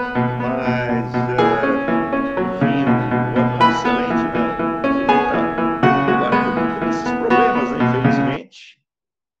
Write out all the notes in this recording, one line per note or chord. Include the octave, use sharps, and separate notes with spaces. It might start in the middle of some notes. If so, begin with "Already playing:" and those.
Already playing: B3 B4
B2
B3
B2
B2
B2
E3 G#4 G#5
C#4
E3
C#4
F#3
C#3
B2
B2
B2
E3 B4 B5
B3
E3
E3
E3
C#4
B3 G#4 G#5
E3
E3
C#3 F#4 F#5
G#3 F#4
G#3 B3 B4
E3
E3
B3
B3 F#4
B3
B2
C#3